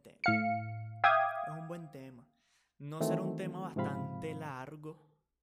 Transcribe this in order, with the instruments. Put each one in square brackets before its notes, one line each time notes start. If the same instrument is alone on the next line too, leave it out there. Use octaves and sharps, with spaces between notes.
[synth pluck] A2 F5 C#7
E5 F5 G5 D6 D#6 G#6
[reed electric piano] D#3 E3 A3 C4 F#4
G#2 C3 F3 C4 F5 B5